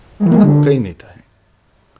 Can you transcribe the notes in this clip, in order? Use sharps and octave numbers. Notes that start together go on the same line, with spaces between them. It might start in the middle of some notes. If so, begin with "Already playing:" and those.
G#3
E3
A#3
G#3
D3